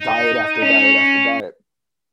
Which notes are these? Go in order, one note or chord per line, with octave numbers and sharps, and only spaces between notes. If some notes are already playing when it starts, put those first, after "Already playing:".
Already playing: D#4
C#4